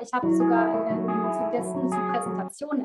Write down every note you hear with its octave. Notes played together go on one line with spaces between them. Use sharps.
F#3 E4
G#4
E4
A3
F#3 D#4
G#4
E4
A3
F#3
F#3
G#4
C#4
F#3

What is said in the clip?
ich habe sogar äh, in Bezug dessen zu Präsentationen